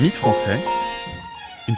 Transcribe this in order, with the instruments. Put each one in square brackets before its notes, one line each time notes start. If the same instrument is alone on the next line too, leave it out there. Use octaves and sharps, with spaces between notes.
[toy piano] F4 G#4 C5 G#5
A#5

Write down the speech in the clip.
mythe français, une